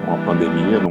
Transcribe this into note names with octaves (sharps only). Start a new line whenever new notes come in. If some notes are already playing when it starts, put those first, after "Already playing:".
Already playing: E3 G3 A#3 D4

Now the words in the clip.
uma pandemia no